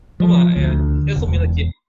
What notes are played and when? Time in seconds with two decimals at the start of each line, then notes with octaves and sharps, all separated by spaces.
0.20 F3
0.56 D2
1.16 E1